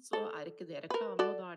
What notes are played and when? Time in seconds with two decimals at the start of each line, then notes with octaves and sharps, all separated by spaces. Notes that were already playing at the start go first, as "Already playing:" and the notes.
0.13 A4
0.90 A#4 B4
1.19 F#4 A4 D5